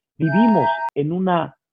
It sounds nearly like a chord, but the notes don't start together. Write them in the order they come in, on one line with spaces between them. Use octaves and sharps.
G6 E5 G#5 A#5